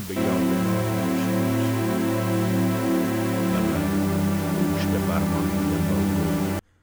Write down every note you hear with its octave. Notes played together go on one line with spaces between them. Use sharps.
A2 F#3 C4 E4
F#2 E3 G3 D4